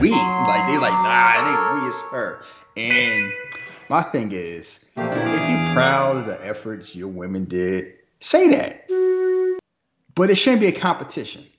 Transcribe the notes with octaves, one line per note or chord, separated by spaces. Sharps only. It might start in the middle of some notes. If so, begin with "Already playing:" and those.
F#3 C6
F#3 D6
A4 A#4 C#5
B4
A#2 F3 A3 A#3 G4
G2 B2 D3 D4 E4
G#4 D6 F6
E2
D4 A4 F5 F#5
F#4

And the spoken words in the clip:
we. Like they like, nah, it ain't we, it's her. And my thing is, if you're proud of the efforts your women did, say that. But it shouldn't be a competition.